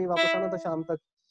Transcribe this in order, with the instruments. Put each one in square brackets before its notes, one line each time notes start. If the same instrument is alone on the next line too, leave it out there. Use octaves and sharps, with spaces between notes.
[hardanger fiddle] E4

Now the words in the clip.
ही वापस आना था शाम तक।